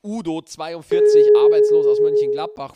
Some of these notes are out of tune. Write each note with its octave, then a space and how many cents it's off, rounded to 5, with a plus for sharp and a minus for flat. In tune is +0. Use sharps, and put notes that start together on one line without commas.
G#4 +20